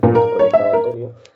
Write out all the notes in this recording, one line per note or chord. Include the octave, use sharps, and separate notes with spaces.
A#2
A#4
C#5
E5
A#4